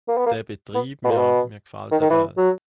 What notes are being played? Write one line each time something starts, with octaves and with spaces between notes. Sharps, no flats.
A#3
B3
A#3
B3
B2
A#2
B2
D#3
D#3
E3
F#3